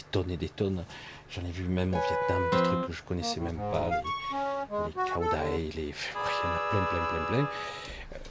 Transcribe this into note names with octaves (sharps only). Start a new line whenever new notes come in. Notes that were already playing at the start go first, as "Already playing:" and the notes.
B4 C#5 G#5
F3 C4
A#3
A2
G#2
F5
C#6
C#4
G#3
F#4
A4
D3
G#4 B4 D5 B5 E6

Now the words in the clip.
tonnes et des tonnes. J'en ai vu même au Vietnam des trucs que je connaissais même pas, les, les les, il y en a plein, plein, plein, plein.